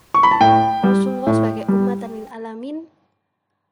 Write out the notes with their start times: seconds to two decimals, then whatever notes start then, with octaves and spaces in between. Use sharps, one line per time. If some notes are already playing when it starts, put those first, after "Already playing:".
0.14 C#6
0.23 B5
0.31 A5
0.41 A2 G5
0.83 G3
1.27 A2
1.68 G3